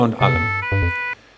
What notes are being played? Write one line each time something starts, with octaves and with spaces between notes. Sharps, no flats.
C3 A4
F2
A2
G2
B4
G2
F2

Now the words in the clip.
und allem.